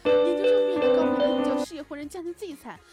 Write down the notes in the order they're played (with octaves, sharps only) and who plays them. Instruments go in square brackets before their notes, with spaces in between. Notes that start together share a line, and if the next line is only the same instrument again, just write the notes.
[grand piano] D4 [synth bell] B4
[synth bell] B4
[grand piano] D4
[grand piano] C4 [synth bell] B4
[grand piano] B3
[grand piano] C4 [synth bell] D5
[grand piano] D4